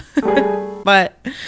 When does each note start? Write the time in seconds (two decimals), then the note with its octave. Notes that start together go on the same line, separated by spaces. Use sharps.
0.22 A3
0.25 G3
0.28 G#4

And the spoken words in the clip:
but